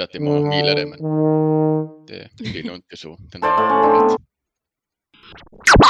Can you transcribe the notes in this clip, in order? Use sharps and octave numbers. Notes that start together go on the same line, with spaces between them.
D3
D#3
A4 C5 D5 F5
A2
C#4
C4 D4
B3